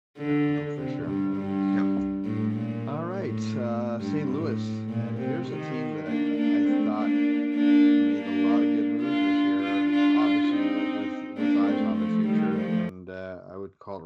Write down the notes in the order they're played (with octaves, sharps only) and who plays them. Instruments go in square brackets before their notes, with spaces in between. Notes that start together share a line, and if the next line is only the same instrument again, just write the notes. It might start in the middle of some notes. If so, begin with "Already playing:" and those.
[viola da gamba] D3
C3
G2
G2
A2
A#2
A2
G2
A2
A#2
C3
D#3
A#3 D4
A#3 D4
A3 C4
A#3 D4
A#3 D4
A#3 D4
D4 F4
D4 F4
D4 F4
D4 F4
C4 D#4
A#3 D4
A3 C4
F3 A3
D#3 G3
F3 A3